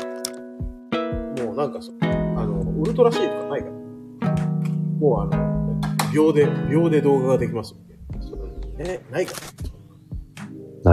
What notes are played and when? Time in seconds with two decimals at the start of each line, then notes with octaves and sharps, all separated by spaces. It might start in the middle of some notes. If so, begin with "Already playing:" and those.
Already playing: B3 F#4 C#5 E5
0.92 A#3 E4 B4 E5
2.02 E3 G#3 B3 D#4 F#4
3.12 B3 D#4 G#4 D#5
4.22 D#3 F#3 A#3
5.32 D#3 G#3 B3
6.41 C#3 E3 G#3 B3